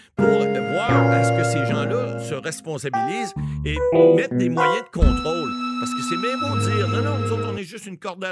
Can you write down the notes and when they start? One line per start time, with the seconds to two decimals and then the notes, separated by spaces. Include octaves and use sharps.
0.19 C#3 G3 G#3 A#4 F5
0.89 A#2 C#4 F#4 B4
1.69 G#3 A#3 C4
2.93 G4
3.36 D2
3.76 B4
3.92 E3 F3 G3 B3
4.31 B2
4.57 F#4 B4 C5 F5 B5
5.02 B3 E6
6.39 G#2 A#3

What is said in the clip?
pour voir à ce que ces gens-là se responsabilisent et mettent des moyens de contrôle. Parce que c'est bien dire, non, non, nous autres, on est juste une corde à